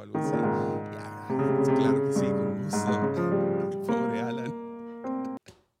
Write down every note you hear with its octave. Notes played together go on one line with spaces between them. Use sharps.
D#3
C#3
A#2
G#2
C3
C#3
C3
C#3
C3
C#3
G2
G#2
G#2
C#3
F3
G3
A#3
C4